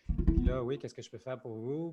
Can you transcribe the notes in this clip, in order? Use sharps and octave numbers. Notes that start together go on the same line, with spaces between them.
A#3
F4
E4
B3
F4